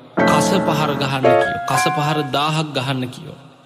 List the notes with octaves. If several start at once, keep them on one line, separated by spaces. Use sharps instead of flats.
B1 F2 A3 C#4 G6 B6
F4 A4 C#5 D#5 F5
F5 G#6
F#5 C6 G#6 D7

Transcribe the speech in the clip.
කස පහර ගහන්න කියෝ කස පහර දාහක් ගහන්න කියෝ.